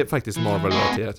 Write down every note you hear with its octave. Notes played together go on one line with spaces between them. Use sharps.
E3
B2 G#3 D#5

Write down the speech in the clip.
är faktiskt Marvel-relaterat.